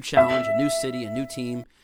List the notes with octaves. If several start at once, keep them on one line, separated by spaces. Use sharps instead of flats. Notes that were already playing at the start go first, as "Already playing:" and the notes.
E5